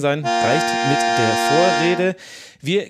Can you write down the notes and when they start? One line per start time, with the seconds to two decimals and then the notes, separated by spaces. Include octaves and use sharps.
0.24 A#3 F4 G5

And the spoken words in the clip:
sein. Reicht mit der Vorrede. Wir